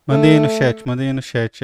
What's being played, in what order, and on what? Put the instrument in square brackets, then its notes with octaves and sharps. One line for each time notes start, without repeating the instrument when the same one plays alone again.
[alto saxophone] A3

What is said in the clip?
mandei aí no chat, mandei aí no chat.